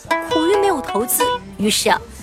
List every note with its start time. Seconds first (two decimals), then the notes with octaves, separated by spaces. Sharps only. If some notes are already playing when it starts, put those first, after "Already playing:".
0.11 E4
0.31 B4
0.54 E3
0.88 F#4
1.20 B4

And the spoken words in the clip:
苦于没有投资，于是啊，